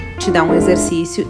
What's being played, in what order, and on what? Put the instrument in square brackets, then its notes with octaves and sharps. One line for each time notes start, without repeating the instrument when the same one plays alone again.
[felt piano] F4 F#4
G#3 D4 E4 A#4